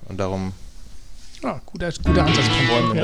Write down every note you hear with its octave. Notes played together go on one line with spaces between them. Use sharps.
D#2 G#2 D3 A3 C#4 D#4
A2 D3 E3
E3
C#5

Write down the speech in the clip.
Und darum ja, guter, guter Ansatzpunkt. Ich mich freuen, wenn ja.